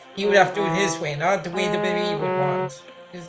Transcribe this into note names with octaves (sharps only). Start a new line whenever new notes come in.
F#3
E3
G#3
F#3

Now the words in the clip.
he would have to do it his way, not the way WWE would want, because